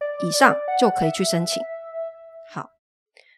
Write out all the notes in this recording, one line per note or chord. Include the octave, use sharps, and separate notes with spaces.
D5
D5
F#5
E5